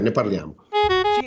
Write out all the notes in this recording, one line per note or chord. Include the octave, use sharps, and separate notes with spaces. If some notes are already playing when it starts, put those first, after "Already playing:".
G#4
F#4
G#4